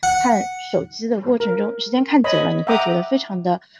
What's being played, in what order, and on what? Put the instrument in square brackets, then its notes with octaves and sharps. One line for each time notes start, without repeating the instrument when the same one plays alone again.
[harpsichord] F#5
[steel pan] A#4
C#5 D#5 B5
E5 F#5 G5 A#5 D6 D#6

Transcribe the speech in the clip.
看手机的过程中，时间看久了，你会觉得非常的